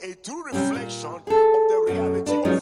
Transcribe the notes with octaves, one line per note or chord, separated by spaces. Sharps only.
C3 G3 C4 C#4
A#2
G#4 A4
F#2 B2 A3
D4 B4
F3 F#3 G#3 C#4 D#4 F4